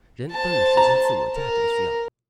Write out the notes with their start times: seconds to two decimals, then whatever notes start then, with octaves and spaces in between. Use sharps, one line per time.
0.31 C5 A5
0.77 A#5
1.34 A#4